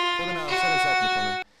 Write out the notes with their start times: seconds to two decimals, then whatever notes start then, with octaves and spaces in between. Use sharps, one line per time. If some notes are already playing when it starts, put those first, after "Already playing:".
Already playing: F4
0.48 F#4